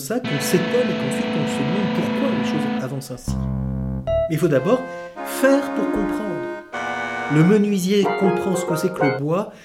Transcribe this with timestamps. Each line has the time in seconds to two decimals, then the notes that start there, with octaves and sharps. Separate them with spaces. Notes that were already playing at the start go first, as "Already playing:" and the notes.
0.25 A3 B3
3.28 C2
4.07 D1 E5
4.56 F3 C5
5.16 G#3 C#4 D#4 F4
5.75 D4
6.26 F4
6.73 E2 A#2 A#3 B3 D5 F#5
8.03 D4 F#4 G#4 A#4 F5 B5
8.23 F4 G#4 A#4 G#5
8.54 F#4 C5
8.68 A#4 D#5
8.99 G#4 A#4 C5 F#5